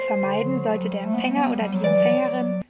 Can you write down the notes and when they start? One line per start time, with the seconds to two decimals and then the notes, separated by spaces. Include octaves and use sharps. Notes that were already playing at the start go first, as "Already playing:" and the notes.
Already playing: C5
0.20 D3
0.44 F#3
0.79 G3
1.05 A3
1.14 B3
1.38 G3
1.61 G3
1.73 F#3
1.84 E3 D5
1.96 F#3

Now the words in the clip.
vermeiden, sollte der Empfänger oder die Empfängerin